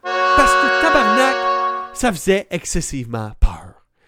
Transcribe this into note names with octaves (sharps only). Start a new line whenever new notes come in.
A#3 F#4 C#5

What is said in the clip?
Parce que tabarnak, ça faisait excessivement peur